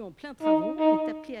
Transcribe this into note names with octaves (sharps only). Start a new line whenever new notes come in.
D#4
D#4